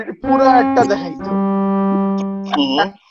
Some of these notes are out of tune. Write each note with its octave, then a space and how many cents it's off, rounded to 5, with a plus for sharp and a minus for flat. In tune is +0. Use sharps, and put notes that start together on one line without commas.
C#4 -45
G3 +0